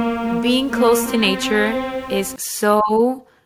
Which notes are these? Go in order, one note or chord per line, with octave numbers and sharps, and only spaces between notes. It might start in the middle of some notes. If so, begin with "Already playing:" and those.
Already playing: A#3
A#3
C4